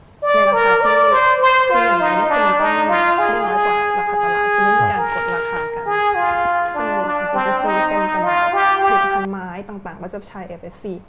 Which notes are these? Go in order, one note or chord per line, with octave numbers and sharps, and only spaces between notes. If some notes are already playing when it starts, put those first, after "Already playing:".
D5
A#4
D5
C5
C5
F4
D#4
D4
D#4
F4
G#4
G#4
G#4
A#4
G#4
F4
D4
D4
C4
D#4
D#4
F4
G4
G4